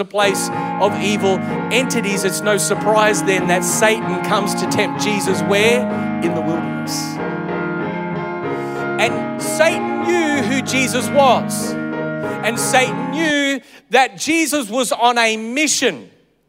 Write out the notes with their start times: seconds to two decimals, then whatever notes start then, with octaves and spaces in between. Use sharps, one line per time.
0.21 A#2 F3 C#4 A#4
0.52 A#2 F3 C#4 A#4
0.84 G#2 D#3 A#3
1.16 G#2 D#3 A#3
1.48 F3 C#4 A#4
1.78 F3 C#4 A#4
2.10 D#3 G#3 D#4 A#4
2.42 D#3 G#3 D#4 A#4
2.74 F2 D#3 C#4 G#4
3.06 F2 D#3 C#4 G#4
3.37 F2 F3 A#3 F4 G#4
3.69 F2 F3 A#3 F4 G#4
4.01 A#2 F3 A#3 C#4 F4
4.32 A#2 F3 A#3 C#4 F4
4.63 C#3 F3 C#4
4.95 C#3 F3 C#4
5.26 G#2 F3 G#3 D#4 A#4
5.59 G#2 F3 G#3 D#4 A#4
5.90 G#2 D#3 A#3 D#4 G#4
6.22 G#2 D#3 A#3 D#4 G#4
6.54 D#3 A#3 C#4
6.85 D#3 A#3 C#4
7.16 F2 D#3 G#3 F4 A#4
7.48 F2 D#3 G#3 F4 A#4
7.79 F2 F3 G#3 F4
8.11 F2 F3 G#3 F4
8.43 C#3 G#3 F4 A#4
8.75 C#3 G#3 F4 A#4
9.06 C#3 A#3 D#4 G#4
9.38 C#3 A#3 D#4 G#4
9.70 A#2 A#3 F4 G#4
10.01 A#2 A#3 F4 G#4
10.33 G#2 D#3 G#3
10.64 G#2 D#3 G#3
10.97 G#2 D#3 A#3
11.28 G#2 D#3 A#3
11.60 D#3 A#3 D#4 A#4
11.91 D#3 A#3 D#4 A#4
12.23 C#3 G#3 C#4 A#4
12.55 C#3 G#3 C#4 A#4
12.86 F3 G#3 C#4